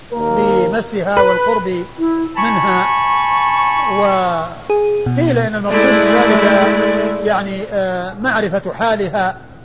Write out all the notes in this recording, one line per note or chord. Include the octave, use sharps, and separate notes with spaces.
D#2 A#3 A#4
B4
E4
G#5 A5 B5 C#6
G#4
B2
G#3 A3 E4 D5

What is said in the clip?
بمسها والقرب منها. وقيل إن المقصود من ذلك يعني آه، معرفة حالها